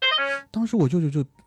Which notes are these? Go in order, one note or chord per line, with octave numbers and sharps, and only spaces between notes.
C5
D#5
C#4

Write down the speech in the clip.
当时我舅舅就